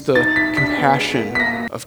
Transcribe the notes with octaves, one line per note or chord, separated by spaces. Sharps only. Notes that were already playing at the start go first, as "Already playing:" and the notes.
D#4 A6
B6
D4 B6
B3
G#3
A#3
B3 B6
A#3 A#6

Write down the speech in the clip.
the compassion of